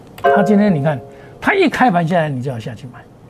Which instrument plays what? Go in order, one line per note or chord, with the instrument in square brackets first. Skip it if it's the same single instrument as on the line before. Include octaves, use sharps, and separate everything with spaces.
[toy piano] G#4 A#4 C#5 F5 C6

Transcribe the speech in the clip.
他今天你看，他一开盘下来，你就要下去买。